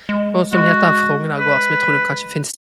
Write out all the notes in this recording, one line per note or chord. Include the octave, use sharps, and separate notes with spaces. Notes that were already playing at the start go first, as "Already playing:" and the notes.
G#3
G#3 F#4
B4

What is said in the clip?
Og som heter Frogner gård, som jeg tror det kanskje finnes